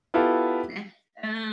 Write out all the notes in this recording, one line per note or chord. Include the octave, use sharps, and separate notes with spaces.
B3 E4 F4 G4 A4